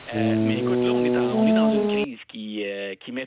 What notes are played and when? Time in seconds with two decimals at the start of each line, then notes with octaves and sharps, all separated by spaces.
0.14 A2
0.54 B2
1.33 A3
1.73 G#3